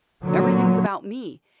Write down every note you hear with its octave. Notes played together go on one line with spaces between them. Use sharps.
A#2 D3 F#3